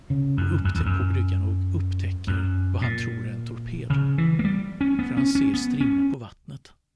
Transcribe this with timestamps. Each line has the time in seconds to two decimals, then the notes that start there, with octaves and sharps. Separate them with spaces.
0.10 C#3
0.37 F#2
0.65 F#2
0.75 E2
0.86 F#2
2.27 F#2
2.82 A#2
3.90 C#3
4.18 E3
4.39 A#3
4.44 G3
4.81 C#4
4.99 B3
5.17 C#4
5.35 C#4
5.54 B3
5.81 C#4